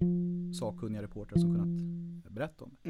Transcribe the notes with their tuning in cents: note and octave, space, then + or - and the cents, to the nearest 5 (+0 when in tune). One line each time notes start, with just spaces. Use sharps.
F3 +10
F3 -35